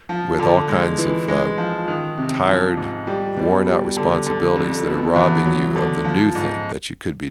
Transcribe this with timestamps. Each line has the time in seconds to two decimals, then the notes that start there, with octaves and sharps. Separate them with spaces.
0.09 F3
0.39 D3
0.69 G#3
0.98 E3
1.28 G#3
1.58 F3
1.88 D#3
2.17 C3
2.47 F3
2.77 G#2
3.07 G3
3.37 B2
3.67 G3
3.97 D3
4.26 D3
4.56 F2
4.86 B2
5.16 E2
5.45 F#3
5.75 D3
6.05 F3
6.35 G#2